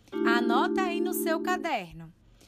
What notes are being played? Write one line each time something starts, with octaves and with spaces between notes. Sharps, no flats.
A3 D4 E4 F4 G4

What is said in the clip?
anota aí no seu caderno.